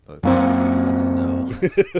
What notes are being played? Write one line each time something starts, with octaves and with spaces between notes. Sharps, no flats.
F#2 A#3 C4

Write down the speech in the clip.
That's that's that's a no.